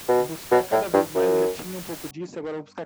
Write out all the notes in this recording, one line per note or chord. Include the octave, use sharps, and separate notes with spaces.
B2
B2
A2
G2
F#2